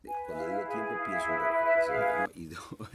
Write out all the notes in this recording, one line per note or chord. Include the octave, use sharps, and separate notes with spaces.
B4 G#5
E5
E4 F5
G#4 G#5
G#5
E4 F5
E5
B4
E5
E4
E5
G#4 F5